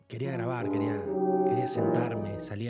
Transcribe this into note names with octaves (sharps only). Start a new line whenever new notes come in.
F3
G2 G#3
C#3 F#3 D#4 G4
A#2 E3 F#3 B3 D#4
B1 E2 D#4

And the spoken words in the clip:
quería grabar, quería, quería sentarme, salía